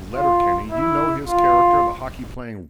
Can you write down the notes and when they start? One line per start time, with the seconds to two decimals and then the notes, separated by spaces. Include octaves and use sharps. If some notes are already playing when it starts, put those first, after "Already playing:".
0.14 F4
0.70 E4
1.27 F4